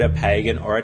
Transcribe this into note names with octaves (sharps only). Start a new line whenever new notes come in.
E1 D#2 D#3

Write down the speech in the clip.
a pagan or a